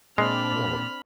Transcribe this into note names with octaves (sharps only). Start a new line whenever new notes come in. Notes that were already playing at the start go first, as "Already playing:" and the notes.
A#2 G#3 C4 D4 B5 F6